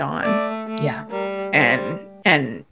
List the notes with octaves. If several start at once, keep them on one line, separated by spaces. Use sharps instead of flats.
A3 D5
A3
G3 A#4
G3 C5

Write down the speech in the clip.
on. Yeah. And, and,